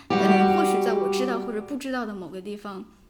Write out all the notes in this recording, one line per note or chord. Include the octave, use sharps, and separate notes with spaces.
G3 F#4 G4